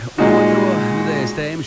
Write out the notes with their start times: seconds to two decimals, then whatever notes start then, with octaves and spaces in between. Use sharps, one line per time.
0.18 A#2 G#3 D#4 F#4